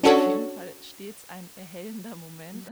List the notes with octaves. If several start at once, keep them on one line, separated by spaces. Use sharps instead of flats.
C#4 D4 F#4 A4 C#5